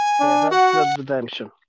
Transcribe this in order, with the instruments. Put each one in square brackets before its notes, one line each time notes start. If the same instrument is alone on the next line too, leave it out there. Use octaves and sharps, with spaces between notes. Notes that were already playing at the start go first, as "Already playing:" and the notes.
Already playing: [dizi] G#5
[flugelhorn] D4
[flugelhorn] F#4 [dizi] F#5